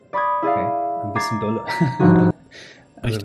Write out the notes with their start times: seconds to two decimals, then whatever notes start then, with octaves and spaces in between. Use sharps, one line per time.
0.13 D5 B5 C#6 D#6 G#6
0.42 E4 G#4 D5 F5
1.15 A#5 D6 G#6 A6 C7
1.68 A#5 B6
1.99 G1 G#2 D3 F3 F#4 G#4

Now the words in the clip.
Okay, ein bisschen dolle. also Richtig.